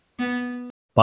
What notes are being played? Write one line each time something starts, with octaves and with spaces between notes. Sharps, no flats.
B3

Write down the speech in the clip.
But